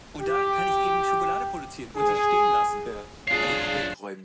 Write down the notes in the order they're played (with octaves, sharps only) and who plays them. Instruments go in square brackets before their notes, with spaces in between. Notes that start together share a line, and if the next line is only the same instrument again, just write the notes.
[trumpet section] G4
G#4
[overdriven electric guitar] D4 C#5 [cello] F4 G#4 [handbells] C7